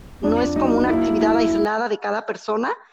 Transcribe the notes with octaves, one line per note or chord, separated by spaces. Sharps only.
F2 D4
F#3 D#4
A#3 E4
A#3 E4